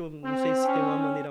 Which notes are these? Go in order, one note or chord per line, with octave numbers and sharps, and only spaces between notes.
C4
C#4